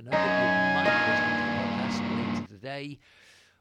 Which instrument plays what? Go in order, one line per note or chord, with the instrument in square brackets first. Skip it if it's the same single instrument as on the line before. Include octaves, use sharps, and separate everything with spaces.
[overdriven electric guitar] F#2 [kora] D#4 [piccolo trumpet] G#5
[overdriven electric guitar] G2 A#2 [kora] D#5 F5